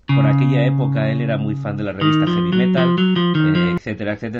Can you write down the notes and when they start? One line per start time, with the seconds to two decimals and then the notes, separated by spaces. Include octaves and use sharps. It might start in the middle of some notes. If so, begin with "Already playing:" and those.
0.09 C#3
2.01 D#3
2.27 F3
2.53 F#3
2.78 F3
2.98 F#3
3.16 F3
3.35 D#3
3.55 F3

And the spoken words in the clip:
Por aquella época él era muy fan de la revista Heavy Metal, eh, etcétera, etcétera.